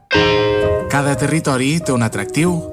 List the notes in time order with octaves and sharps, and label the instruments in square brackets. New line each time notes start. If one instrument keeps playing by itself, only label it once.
[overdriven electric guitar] C5 A#5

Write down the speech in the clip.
Cada territori té un atractiu